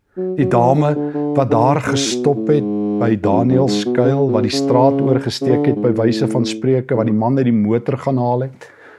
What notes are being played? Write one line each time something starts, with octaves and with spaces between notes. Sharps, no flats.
F#3
F#3
F#3
F3
D3
D3
D3
D3
C#3
A2
B2
A2
A2
G#2
G#2
F#2
F#2
G#2
B2
B2
C#3
B2
C#3
C#3
D3
G#2
A2
G#2